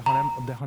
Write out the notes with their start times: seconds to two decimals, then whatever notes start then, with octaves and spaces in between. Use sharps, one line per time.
0.06 A#5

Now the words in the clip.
ha nem, de ha